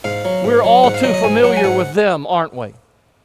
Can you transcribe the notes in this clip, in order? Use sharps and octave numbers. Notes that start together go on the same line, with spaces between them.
G#2 F5
F#3
G#2
F#3
G#2 F#5
F5
F#3 D#5
D#5
G#2 G#5
F#3 F#5
G#5
G#2 F#5